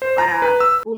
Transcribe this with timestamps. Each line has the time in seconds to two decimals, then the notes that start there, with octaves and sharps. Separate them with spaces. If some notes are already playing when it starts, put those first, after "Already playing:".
0.02 C5
0.18 A#5
0.42 B4
0.60 E6